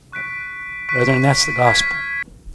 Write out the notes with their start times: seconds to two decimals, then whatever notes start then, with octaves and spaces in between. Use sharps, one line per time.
0.12 C#6 F#6 B6 D7
0.89 C#6 F#6 B6 D7
1.66 F6 G#6 B6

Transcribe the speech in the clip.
Brethren, that's the gospel.